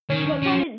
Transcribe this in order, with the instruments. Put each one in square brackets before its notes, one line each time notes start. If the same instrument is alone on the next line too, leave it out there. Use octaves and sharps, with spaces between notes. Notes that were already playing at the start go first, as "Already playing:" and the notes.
[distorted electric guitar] D#3 [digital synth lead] C#4
[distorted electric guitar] F3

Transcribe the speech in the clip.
What kind of?